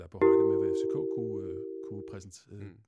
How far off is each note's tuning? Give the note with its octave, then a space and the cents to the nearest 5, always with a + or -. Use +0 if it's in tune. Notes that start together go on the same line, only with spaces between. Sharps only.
E4 +0 G4 -30 A#4 -10